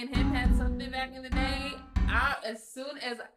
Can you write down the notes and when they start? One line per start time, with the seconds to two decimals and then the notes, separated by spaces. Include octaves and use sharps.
0.15 C#4
0.45 B3
1.32 C#4
1.36 C4
1.96 C4